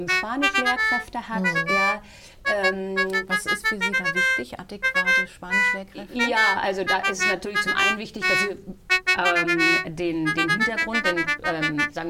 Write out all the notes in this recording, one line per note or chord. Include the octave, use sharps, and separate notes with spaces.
F#4
G4
G4
G#4
A4
B4
C#5
D5
C#5
C#5
C#5
A4
G#4
G#4
A4
A#4
C5
C#5
C5
C5
C#5
C5
B4
A#4
A4
G#4
G4
F#4
G#4
G#4
G4
F#4
F#4
F#4
G4
F4
F4
F#4
G#4
G4
G#4
A4
E4
D4
D#4
E4
D4
D#4
D4
D4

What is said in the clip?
äh, Spanischlehrkräfte hat. Mhm. Ja. Ähm, Was ist für Sie da wichtig, adäquate Spanischlehrkräfte? Ja, also da ist natürlich zum einen wichtig, dass Sie ähm, den, den Hintergrund, den, ähm, sagen